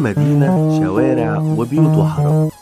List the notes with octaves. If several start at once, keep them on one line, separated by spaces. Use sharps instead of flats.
D3
F#3
D#3
D#3
D#3
D3
D#3